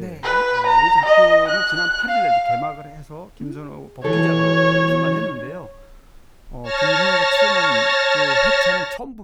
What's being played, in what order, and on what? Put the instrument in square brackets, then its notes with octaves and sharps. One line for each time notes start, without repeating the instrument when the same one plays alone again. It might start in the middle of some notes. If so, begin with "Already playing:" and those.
[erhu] B4
A#5
D#5
F#6
F5
[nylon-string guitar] B2 E3 A4 [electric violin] C#5
[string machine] C#5 A5 F6 A6 A#6